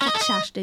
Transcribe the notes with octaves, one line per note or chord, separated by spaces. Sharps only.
C#4
D#5
A4
D#5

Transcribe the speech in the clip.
hatt kjæreste